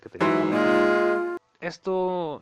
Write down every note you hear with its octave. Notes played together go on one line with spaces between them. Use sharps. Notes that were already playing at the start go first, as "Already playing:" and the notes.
G#2 E3 F#3 C5 E5
A#2 G#3 F4